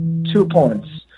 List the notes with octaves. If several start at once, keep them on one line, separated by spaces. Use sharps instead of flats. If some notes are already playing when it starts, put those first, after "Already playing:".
Already playing: E3
D#3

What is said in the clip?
two opponents.